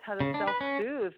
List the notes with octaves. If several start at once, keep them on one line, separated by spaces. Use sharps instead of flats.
C#3
D4
B4
C#4